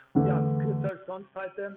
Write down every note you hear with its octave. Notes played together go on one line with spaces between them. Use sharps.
E2 D3 A3